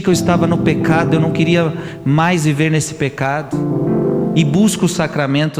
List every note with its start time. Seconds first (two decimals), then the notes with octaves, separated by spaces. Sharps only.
0.12 F2 A2
0.35 G2 B2
0.58 A2 C3
0.81 E3
0.89 D3
0.98 C3 E3
3.52 D3 F3
3.70 C3 E3
3.87 F3 A3
4.04 G3 B3
4.21 F3 A3